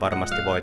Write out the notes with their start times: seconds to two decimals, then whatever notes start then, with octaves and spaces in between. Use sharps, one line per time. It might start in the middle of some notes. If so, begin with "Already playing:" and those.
Already playing: A#2 G#3 D#5
0.12 F#5
0.31 F5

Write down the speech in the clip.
varmasti voi